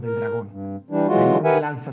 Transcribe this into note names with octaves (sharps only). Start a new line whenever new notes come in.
A#4
G2
E3 G3 D4
E3 F#3 G#3 F4 F#4
G4 A#4 B4 E5 F#5 G#5